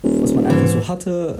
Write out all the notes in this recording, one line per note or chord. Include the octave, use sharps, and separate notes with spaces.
D#1
G#2 E3